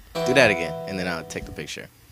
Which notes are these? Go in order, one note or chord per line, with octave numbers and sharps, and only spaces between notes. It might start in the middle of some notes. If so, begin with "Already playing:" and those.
E3 E4 F#4 G5